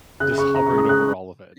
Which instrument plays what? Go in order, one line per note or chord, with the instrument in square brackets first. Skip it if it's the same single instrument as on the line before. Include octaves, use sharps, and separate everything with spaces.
[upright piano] C#3 F#6
C#3 C#6
C#4 A#5
C#6
G#3
D#6
C#3 F#6